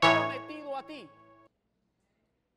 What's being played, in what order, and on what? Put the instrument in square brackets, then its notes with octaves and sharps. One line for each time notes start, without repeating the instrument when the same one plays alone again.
[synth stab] A2 E3 C#5